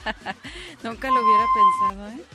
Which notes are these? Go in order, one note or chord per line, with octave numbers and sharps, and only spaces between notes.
C6